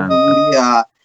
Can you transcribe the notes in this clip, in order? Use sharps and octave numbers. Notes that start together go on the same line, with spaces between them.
D#5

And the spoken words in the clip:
auguri a,